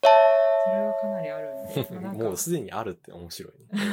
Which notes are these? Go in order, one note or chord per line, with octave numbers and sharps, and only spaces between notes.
C#5 E5 A5